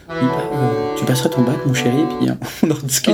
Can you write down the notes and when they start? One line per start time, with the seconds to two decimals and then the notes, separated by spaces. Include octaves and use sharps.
0.09 E3 F#4
0.29 A4 C#5 F#5 A5
0.50 D3 C#4
0.71 F#4 C#5 F#5
0.91 E4
1.12 B4 D5 A5
1.32 E3 F#4
1.53 B4 D5
1.73 D3 B3
1.93 F#4 C#5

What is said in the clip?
oui, bah, euh, tu passeras ton bac, mon chéri, et puis hein, on en discute.